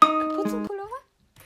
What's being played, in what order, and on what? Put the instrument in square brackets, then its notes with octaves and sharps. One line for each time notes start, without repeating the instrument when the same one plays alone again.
[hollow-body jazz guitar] D#4 [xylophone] D#6
[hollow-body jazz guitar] G#3